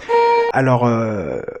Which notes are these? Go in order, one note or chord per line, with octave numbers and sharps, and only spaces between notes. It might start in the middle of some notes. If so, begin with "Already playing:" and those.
A#4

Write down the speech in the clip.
Alors, euh,